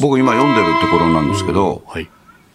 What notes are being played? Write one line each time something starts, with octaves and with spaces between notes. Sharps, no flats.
E4 C6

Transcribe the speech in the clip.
僕今読んでるところなんですけど、はい、